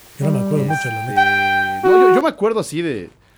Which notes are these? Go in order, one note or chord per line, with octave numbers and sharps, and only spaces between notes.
G3
G5
G5
F#4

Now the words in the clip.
Yo no me acuerdo mucho, la neta. Este, No, yo, yo me acuerdo así de...